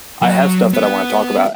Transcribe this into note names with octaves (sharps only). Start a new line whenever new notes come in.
F#3
B3